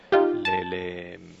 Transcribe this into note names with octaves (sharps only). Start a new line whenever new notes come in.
D#4 F4 G4
A5